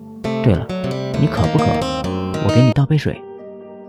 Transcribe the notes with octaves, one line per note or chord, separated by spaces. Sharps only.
C3 A3
D2
F#3
C3
G3
D#2 A3
A#3
D#3
A#3
D#2
C4
F#2 C4
D#3
D#4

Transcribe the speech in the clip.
对了，你渴不渴？我给你倒杯水。